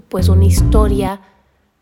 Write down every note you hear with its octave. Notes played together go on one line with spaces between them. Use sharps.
F2
A#1
C4